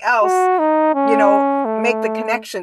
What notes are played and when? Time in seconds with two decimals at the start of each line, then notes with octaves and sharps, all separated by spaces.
0.23 F#4
0.59 D#4
0.95 C#4
1.65 A3